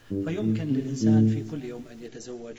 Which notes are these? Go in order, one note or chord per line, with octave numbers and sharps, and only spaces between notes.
G2
A2
C3
A2